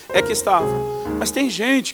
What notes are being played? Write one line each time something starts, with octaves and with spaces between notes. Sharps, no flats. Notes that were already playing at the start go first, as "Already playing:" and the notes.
C5
F1 D#2 C#3 F3 A#4
C#2 C3 F#3 G#4
D#2 D#3 G#3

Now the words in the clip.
é que estava. Mas tem gente,